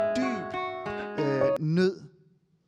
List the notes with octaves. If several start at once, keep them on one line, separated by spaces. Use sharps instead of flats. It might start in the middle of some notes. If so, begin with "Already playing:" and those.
Already playing: G#3 E5
F#4
F#4
G#3
D#4
C#5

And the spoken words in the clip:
dyb øh, nød